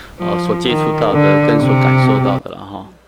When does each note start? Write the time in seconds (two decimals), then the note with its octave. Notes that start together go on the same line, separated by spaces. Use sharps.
0.19 F3
0.66 D#3
1.13 D3
1.61 C3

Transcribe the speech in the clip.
呃，所接触到的跟所感受到的了哈。